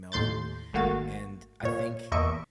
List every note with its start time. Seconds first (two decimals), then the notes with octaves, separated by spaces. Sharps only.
0.12 D#2 A2 C6 G6 A6
0.73 G#1 A3 A#3 F#4 A6
1.63 A#2 C#5
2.12 E2 A#3 D#5 E5 C#6 D7